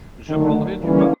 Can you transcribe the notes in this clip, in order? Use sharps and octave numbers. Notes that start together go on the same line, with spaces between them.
D3 D#3 F#3 A3
D3 E3 G3 A#3 C#4